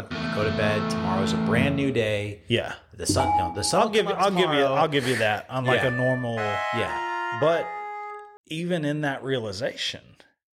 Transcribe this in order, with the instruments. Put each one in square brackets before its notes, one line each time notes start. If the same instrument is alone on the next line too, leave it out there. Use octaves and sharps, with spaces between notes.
[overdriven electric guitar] E2 A3
[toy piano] G#5
[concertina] D5
D#5 E5 F#5 G#5 C6
F4 A#5
G#4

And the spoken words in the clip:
it. I'm going to go to bed. Tomorrow's a brand new day. yeah, The sun, you know, the sun. I'll give you, I'll give you, I'll give you that on like Yeah. a normal Yeah, But even in that realization